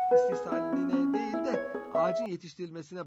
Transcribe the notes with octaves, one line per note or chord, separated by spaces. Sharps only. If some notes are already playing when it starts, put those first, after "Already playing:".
Already playing: F#5
B4
G#4
E4
C#4
C#4
G#4
E4
C#5
G#4
E5